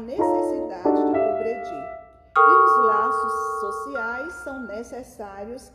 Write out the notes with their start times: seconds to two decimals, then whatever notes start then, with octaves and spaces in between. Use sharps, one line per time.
0.18 D#4 F4 A4 C#5 A#5
0.85 D4 D#4 F#4 G4 A4
1.13 G4 E5 F5
2.36 A4 A#4 G5 C#6 D#6 F6
3.95 F6